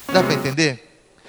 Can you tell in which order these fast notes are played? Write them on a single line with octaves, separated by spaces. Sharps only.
C#4 B3 C3 F#3 G#3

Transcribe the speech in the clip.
Dá para entender?